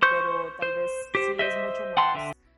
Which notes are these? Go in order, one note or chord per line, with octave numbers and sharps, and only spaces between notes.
C5 C#6 G6
C5
G4 C5
C5 D#5 E5
F#5 G5 A5 C6
D3 E5